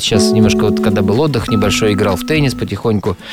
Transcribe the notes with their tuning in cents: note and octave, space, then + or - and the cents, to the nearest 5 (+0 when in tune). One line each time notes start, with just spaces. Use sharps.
A3 -30 F#4 +0
B3 +0 E6 -30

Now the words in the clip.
Сейчас немножко вот, когда был отдых небольшой, играл в теннис потихоньку.